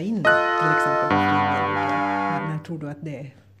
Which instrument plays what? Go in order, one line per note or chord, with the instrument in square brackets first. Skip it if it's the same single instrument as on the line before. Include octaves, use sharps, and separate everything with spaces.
[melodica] F4 A4 [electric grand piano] D#5 F#6
[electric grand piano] G2 [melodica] B3
[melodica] F5 G#5